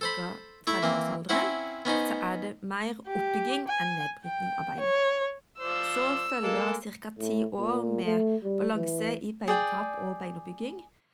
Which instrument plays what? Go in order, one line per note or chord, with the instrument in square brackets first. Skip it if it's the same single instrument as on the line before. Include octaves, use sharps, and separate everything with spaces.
[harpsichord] A4 C5 B5
A3 E4 E5
E3 A#3 C4
C4 C#4 E4 C5 F#5
B3 C#4 D#4 C5
[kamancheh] G4
G#5
G5
C#5
[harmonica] F3 C5 D5 [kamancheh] E6
[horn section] G#3 A#3 [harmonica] A4
[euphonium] A2
A#2
A3
G3
E3
[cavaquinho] G#4 D5 G5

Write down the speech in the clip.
ca. 30-årsalderen så er det mer oppbygging enn nedbrytning av bein. Så følger ca. ti år med balanse i beintap og beinoppbygging,